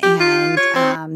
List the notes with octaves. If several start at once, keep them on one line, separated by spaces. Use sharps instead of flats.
G4
F4
C#5
C4